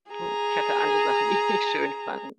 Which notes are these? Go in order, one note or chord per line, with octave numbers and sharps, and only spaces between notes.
G#4 A#5